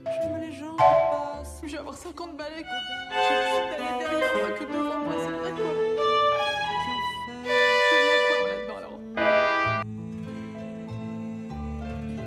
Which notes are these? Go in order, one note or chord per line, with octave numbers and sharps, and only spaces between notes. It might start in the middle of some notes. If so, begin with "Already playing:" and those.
E5
D5 E5 F#5 A5 C6
F#5
G#4 C5 F#5 A5
B3
D#4
C5
G#3
D4
E3
A4
D5
G#5
B5
B4 D5
E4 G4 G#4 B4 D#5